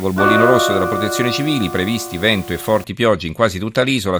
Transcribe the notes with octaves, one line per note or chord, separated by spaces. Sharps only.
F4 F#4 D5 D#5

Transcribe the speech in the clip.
col bollino rosso della protezione civile, previsti vento e forti piogge in quasi tutta l'isola,